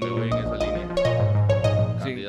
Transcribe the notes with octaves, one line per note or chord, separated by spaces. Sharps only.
A#2 C#5
A#2
A#1 D#5
A#1
A#1 D#5
F3
F3
C#5
A#2 D#5
G#2
G#2
A#1 C#5
G#2 D#5
A#1